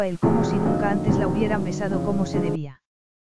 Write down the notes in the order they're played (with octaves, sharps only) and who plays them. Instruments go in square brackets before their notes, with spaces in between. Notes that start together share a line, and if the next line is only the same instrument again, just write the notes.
[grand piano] E1 E2 C3 F3 G#3
F2 D3 F#3 A#3 D#4
E1 E2 C3 D#3 G3
G1 G2 D#3 F#3
F2 C#3 E3
D3 F3 G#3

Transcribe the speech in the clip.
a él como si nunca antes la hubieran besado como se debía.